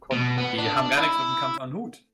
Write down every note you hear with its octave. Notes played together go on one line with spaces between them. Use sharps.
B2
B3
D4
E4